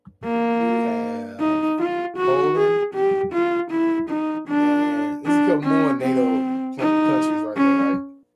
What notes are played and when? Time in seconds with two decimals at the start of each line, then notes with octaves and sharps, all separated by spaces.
0.25 A#3
1.40 D#4
1.79 F4
2.17 F#4
2.56 G#4
2.94 G4
3.33 F4
3.71 E4
4.10 D#4
4.48 D4
5.26 D4
5.64 C#4
6.03 C4
6.80 D#4
7.57 C#4